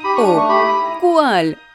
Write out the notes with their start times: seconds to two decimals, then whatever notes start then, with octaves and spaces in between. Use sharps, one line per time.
0.04 G4 B5
0.16 C#6
0.19 D4
0.34 A3 C#6
0.49 G4 B5
0.63 E4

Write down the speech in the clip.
o cuál